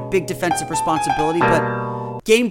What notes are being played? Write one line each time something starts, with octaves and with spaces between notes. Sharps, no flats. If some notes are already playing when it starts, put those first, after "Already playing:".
Already playing: B2 G#3 C#4
G5
A5
G#5
G5
G#5
B2 G3 A#3 A5